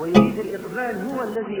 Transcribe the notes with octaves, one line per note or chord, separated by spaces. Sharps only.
C#3 C4 E4 G#4 D6 D#6